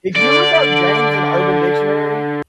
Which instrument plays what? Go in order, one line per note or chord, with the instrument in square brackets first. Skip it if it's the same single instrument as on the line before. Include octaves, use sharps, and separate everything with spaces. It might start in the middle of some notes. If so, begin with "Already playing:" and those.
[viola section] D3 [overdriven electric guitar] D5